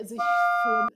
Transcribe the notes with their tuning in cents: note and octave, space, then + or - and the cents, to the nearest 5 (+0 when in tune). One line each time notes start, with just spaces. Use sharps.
F5 +10 D6 +35